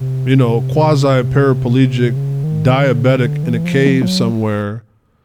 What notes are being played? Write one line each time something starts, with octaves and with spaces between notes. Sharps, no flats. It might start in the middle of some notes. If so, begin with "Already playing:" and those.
Already playing: C3
C#3
D#3
D3
D#3
D3
C#3
D3
E3
F3
E3
F3
F3
F#3